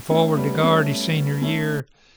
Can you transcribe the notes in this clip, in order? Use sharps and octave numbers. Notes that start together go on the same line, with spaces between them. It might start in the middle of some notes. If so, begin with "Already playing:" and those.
A3 C#4
G3 B3
B3
A3 C#4
A3 C#4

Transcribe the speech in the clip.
forward to guard his senior year,